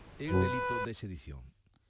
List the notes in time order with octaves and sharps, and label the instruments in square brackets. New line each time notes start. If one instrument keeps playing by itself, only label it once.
[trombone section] F#2 [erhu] B4